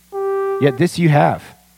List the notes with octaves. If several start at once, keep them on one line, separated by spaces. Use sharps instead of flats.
G4